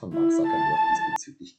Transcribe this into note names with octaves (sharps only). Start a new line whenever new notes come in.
E4
A5